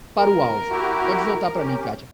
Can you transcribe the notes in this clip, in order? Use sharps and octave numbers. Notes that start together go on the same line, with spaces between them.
A#4
E4 F#4 G4
C#4 G4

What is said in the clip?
para o alvo. Pode voltar para mim, Kátia.